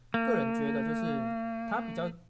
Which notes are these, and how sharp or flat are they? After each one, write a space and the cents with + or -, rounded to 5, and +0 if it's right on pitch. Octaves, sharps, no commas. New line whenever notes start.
A#3 -40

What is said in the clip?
个人觉得就是它比较